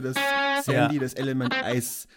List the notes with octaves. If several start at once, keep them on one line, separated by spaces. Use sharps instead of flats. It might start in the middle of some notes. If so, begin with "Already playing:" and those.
C#4
C4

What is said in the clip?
dass Sandy ja. das Element Eis